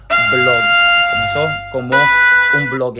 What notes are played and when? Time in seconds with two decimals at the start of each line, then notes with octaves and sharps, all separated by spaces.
0.10 F5
1.92 B4